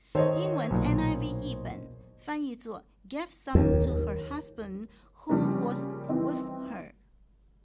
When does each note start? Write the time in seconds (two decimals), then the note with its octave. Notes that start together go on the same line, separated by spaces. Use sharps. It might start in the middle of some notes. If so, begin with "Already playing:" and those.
0.15 D#3 A4 C5 C#5 D#5
0.71 B1 A#2
3.55 D#2
5.29 C#3 F3 G3 A#3 C#4
6.09 E3 C4 D#4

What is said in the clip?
英文 NIV 译本翻译作 “gave some to her husband who was with her”。